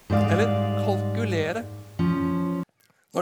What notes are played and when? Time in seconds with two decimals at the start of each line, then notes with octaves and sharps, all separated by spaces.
0.10 G#2 G3 G#3 D5 F5
1.99 F3 C#4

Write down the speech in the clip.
eller kalkulere. Når